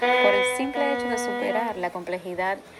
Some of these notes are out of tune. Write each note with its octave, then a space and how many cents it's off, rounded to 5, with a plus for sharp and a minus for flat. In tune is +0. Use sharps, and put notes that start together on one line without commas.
B3 +25
B3 -25